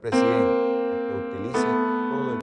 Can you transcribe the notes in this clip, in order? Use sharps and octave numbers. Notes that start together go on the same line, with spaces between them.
A#3 C4
A3 B3